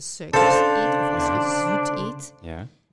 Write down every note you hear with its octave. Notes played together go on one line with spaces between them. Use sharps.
C#3 D4 A4 C5 F5 A5